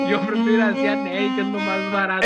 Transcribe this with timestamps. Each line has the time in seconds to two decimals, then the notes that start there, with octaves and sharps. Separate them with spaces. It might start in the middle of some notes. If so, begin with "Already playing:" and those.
Already playing: C#4
0.33 A#3
0.75 C#4
1.16 C4
1.57 D#4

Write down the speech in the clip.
Yo prefiero así a Ney, que es lo más barato.